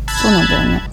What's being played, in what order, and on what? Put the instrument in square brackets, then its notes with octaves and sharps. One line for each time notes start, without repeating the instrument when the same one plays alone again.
[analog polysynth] A5 B5 E6 F#6 G#6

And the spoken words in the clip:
そうなんだよね。